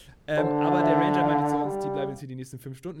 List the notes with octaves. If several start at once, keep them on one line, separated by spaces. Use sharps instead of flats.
D3 A4 C5
F5
C5 E5
D5 F5
G3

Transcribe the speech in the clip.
Ähm, aber der Ranger meinte zu uns, die bleiben jetzt hier die nächsten fünf Stunden